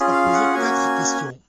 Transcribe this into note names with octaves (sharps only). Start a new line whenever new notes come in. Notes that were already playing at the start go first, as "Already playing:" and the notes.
Already playing: C#4 F4 G#4
F5
F#5
A#3 C#4 F#4 G#5